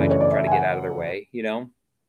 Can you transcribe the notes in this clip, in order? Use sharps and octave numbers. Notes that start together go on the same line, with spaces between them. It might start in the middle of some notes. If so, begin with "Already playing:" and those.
Already playing: F#2 C#3 E3 A3 D4
C#5
D5
E5
G#5
F#5